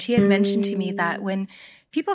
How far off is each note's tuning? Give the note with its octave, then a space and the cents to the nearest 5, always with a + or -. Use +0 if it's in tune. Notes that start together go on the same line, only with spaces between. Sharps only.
G3 +30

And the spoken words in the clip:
she had mentioned to me that when people